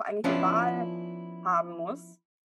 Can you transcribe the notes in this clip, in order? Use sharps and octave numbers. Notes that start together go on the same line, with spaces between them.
F3 B3 C#4 D4 E4 F4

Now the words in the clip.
eigentlich eine Wahl haben muss,